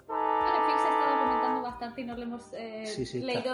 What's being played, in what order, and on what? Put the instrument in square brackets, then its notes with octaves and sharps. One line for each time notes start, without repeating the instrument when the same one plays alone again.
[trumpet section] D#4 A4 B4 G#5 A#5 D6